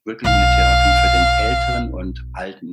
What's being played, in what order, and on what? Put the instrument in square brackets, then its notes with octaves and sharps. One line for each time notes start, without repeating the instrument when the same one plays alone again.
[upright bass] B1 [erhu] F5